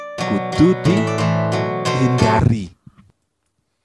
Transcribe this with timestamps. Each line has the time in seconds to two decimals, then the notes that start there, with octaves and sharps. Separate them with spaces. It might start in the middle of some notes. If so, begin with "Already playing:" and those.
Already playing: D5
0.18 B2 F#3
0.52 B2 F#3
0.85 A2 E3
0.97 E5
1.07 D5
1.18 A2 E3 C5
1.52 B2 F#3
1.85 B2 F#3 C5
2.18 C3 F#3 A4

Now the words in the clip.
kudu dihindari.